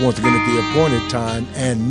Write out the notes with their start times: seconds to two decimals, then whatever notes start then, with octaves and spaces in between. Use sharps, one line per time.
0.23 D#4 A#5 D#6 C7 D7